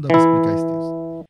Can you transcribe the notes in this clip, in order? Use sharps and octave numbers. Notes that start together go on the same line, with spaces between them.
E3 E4